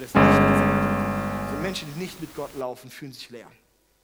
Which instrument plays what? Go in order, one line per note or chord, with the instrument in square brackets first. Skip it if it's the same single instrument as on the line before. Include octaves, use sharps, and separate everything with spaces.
[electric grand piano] G1 G#3 C#4